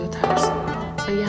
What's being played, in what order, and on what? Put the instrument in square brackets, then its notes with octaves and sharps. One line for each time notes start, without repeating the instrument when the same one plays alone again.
[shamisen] G4
F#3
D4
A4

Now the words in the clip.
و ترس و یه